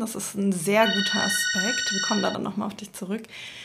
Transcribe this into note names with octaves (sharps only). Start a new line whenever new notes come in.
F#6 A#6